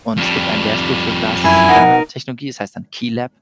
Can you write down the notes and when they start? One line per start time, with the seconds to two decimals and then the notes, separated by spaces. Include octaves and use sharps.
0.17 F2 G3
1.44 F#2 E4 G#5
1.69 D#4 A#4 F#5